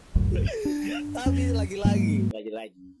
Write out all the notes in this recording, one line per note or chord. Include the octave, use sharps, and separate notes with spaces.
G1 C#2 F#2 A2
D4
F2 C#4
G#2 F#3 G#3 A#3